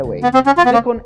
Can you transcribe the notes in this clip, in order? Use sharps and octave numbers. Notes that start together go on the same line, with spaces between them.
B3
C4
C#4
F4
B3
A#3